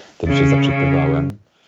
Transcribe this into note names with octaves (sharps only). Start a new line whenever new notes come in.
C#3
C#3